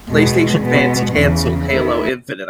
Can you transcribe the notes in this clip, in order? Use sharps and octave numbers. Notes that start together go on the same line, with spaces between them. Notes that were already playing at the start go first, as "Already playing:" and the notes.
E2 B2 G#3
B2 G#3 B3
E2 C#3 E3
D#3 A3 E4